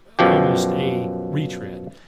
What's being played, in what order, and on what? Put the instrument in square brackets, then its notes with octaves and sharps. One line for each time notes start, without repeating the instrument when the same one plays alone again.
[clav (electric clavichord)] F#2 B2 F3 G4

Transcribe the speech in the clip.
almost a retread.